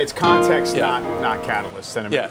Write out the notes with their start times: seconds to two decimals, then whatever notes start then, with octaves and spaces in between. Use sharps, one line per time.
0.24 F2 F3 A#3 D#4 F4 G#4
1.03 F2 F3 A#3 D#4 G#4